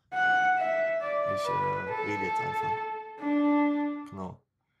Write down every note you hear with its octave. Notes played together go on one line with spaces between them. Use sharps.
F#5
E5
D5
B4
A4
D4